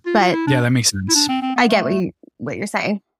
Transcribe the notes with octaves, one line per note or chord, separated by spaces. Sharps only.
F4
F4
E4
D4
E4
D4
C4
C4
B3
A3